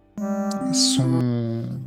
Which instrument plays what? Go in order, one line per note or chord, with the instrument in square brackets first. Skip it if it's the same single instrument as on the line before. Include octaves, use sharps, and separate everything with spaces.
[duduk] G3 [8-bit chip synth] G#3
[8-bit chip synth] C4
C#4
[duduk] E3 [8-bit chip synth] E4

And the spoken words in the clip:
sont,